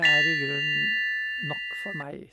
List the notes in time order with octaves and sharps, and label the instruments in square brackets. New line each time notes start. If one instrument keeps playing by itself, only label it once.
[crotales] A6 B6 F7